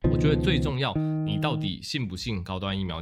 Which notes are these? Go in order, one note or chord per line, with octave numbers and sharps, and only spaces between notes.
C#2 B2 D#3 F3
D#3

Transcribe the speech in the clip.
我觉得最重要，你到底信不信高端疫苗？